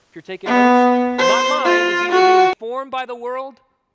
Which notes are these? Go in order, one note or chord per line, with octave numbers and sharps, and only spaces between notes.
B3
C5
F4
F#4